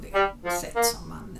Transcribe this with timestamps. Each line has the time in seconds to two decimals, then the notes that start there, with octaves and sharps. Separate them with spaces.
0.14 G3
0.45 F3
0.76 A#3